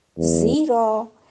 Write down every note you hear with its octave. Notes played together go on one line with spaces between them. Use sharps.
E2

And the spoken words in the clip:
زیرا